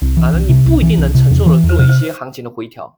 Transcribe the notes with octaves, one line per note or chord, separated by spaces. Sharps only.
C2
E3
C2
C3
C2
E3
C2
C3
E2
E3
E2
C3